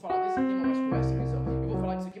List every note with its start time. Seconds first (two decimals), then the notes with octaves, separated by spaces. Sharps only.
0.10 F#4
0.37 C4
0.64 C4
0.91 C2
1.19 C2
1.46 C2
1.74 F#3